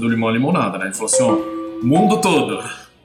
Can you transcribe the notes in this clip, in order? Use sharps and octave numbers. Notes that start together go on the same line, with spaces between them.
C5
E4
F#5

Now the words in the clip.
do limão a limonada, né? Ele falou assim, ó, mundo todo,